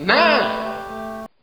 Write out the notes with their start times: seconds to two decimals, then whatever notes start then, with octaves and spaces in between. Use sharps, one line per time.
0.08 A4
0.14 A3 B4
0.39 G4
0.65 G4
0.89 A3